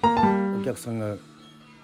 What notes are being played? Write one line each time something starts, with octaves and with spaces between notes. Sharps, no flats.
A#3 A#5
A5
G3